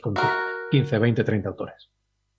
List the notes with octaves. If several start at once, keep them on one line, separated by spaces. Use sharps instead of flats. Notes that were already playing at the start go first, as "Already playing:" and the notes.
F#4 A#4